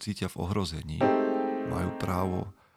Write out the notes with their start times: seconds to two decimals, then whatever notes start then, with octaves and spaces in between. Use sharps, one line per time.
1.01 G#3 A3 C4 D#4 G4